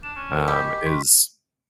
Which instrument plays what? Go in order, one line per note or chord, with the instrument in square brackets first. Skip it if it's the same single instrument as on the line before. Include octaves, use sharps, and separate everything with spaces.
[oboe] D4 [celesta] E7
[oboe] C#4
[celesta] A#4 G#5
[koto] G4 [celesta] D#5 [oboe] B5
[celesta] C6 C#6 B6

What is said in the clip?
um, is